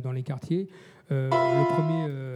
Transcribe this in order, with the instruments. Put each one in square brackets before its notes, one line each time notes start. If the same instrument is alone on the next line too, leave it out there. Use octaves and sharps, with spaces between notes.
[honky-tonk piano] F4 E5 B5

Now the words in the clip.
dans les quartiers. Euh, le premier